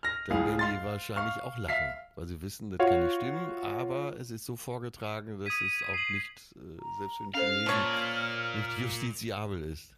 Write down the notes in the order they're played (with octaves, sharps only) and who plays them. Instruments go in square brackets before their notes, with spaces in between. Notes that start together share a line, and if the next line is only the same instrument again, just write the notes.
[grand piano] F6 A#6
C#2 A2 G#4 F5
F5 C6 A6
F5 C#6 F6
E5 F5 B6 C7
[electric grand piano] F4 F#4 C#5 F5 F#5
[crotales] D#6 G#6 B6 [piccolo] D#7
[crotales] C7 F#7
[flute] A#5
[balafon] C#4 A4 C5 [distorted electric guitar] F5 [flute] F6
[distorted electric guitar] A#2 [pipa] F3 C#5